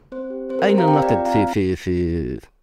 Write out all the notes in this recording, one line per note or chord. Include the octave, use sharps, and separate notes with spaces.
C4 C5
G4
C4 C5
A#4
G4 C5
F5 A#5
C4 G5
F5
D5 G5
F4
C4 F5 A#5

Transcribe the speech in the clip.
اين النقد في في في